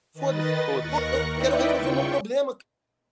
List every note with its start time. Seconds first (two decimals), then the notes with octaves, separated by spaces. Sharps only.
0.14 D#3 B4 D#5 A6
0.77 D#2 A#4 C#6 F#6 A#6 C#7
1.31 D#4 E4 B4 D5 E5 G5
1.75 C#3 F4 G5 C#6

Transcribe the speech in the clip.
Foda-se. Foda-se. Eu quero resolver o meu problema.